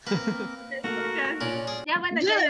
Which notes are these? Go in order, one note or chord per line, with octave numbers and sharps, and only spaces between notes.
A#3 C4 A#4 B4
A3 A#3 F#4 A#4
A#2 C#4 D5
G#4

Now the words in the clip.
Ya, bueno, Ya, ya.